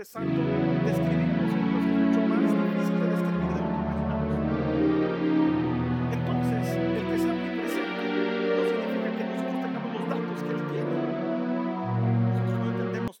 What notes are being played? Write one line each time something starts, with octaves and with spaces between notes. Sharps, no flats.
E2 C#3 F#3 B3 E4
F#3 A3 C#4 E4
F3 G#3 C#4 F4
D#2 D3 F#3 A3
C#3 F3 A#3 D#4 G4
E2 B2 F#3 B3
F#3 B3 E4
F#3 A#3 D4 G4 A#4
F#3 A3 C4
D3 F3 A#3
F#3 B3 E4
A#2 F#3 A#3